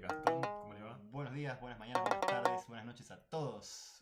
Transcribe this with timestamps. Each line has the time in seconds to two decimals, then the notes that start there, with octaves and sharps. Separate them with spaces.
0.09 D#3
0.27 E3
0.43 G#3
1.95 F#3
2.06 G#3
2.11 G3
2.22 F#3
2.28 G3
2.45 F#3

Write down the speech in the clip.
Gastón, ¿cómo le va? Buenos días, buenas mañanas, buenas tardes, buenas noches a todos.